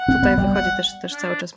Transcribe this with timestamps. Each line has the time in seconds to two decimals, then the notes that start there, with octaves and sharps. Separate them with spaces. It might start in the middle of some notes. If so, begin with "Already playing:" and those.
Already playing: F#5
0.08 C4
0.23 B3
0.38 G3
0.53 F#5
1.12 D4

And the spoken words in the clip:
tutaj wychodzi też, też cały czas